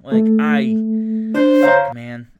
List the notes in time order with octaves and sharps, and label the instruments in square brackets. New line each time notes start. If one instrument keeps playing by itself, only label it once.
[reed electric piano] A3
[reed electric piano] D4 [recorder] C5
[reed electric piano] C#5 F5 A#5